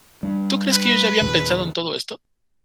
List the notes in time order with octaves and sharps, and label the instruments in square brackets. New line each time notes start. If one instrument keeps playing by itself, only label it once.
[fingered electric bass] G3 D4
[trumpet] B4
[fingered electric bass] D#2 A#2 C#3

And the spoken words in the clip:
¿Tú crees que ellos ya habían pensado en todo esto?